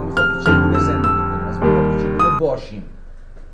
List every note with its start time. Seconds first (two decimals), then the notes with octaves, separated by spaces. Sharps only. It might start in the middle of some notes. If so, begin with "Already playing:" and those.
Already playing: F#1 F2 C3 F3
0.17 F6
0.46 F1 F2 D3 F6
0.75 E6
1.04 E6
1.61 D#2 D#3 G3
2.19 D#6